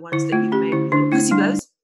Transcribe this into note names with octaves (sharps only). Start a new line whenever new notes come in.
D3 E4
A3 F4
C#4 G4
D3 E4
D3 D4
A3 E4
G3 D4